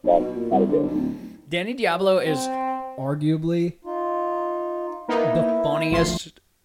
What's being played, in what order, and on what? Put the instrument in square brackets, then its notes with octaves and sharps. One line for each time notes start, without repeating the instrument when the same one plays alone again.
[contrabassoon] B1
B2
A#2
C2
D3
B1
D1
[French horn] F#3
C4
[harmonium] D#4 F4
[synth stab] A#3 B3 D#4 [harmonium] E4
[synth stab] G#1 F3 C6 [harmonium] D2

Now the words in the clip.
That- Gotta do it. Danny Diablo is arguably the funniest